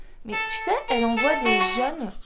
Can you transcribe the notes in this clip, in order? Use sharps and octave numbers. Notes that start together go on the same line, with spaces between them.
A4
A#4
A4
F#4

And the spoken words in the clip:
Mais tu sais, elle envoie des jeunes